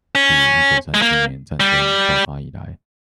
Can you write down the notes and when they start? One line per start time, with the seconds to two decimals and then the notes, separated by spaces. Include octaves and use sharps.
0.15 C#4
0.94 G#3
1.02 A#3
1.60 G3